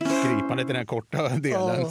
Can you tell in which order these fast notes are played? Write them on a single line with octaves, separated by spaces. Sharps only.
E4 C#4 C5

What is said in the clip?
Gripandet är den korta delen, Ja.